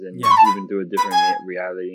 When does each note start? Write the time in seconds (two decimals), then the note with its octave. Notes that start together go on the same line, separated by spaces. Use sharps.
0.23 C#6
0.31 B5
0.37 A5
0.45 B5
0.97 B5
1.12 G#5